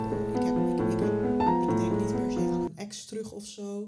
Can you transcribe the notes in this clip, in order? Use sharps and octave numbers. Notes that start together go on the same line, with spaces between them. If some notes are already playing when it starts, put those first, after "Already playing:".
Already playing: A2 A5
G#3
B3
F3
A2
G#3
B3
A5
F3 A#5
A2
G#3
B3
F3